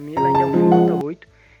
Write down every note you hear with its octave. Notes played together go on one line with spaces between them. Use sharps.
C#3 A#5
A5
F3 G#3
F#5